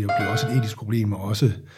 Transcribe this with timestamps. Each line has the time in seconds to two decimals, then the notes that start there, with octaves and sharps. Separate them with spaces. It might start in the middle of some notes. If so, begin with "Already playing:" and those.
0.09 F5
0.19 A3 F#5